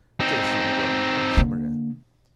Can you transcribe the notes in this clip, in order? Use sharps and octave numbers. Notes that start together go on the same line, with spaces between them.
C4 D#4
D3 A#3